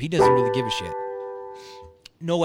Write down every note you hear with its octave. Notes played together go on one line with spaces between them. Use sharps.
G4 B4 A5 B5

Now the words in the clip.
He doesn't really give a shit. No